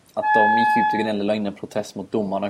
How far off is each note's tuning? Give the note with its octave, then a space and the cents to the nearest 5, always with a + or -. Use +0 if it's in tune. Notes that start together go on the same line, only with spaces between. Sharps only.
G#5 +40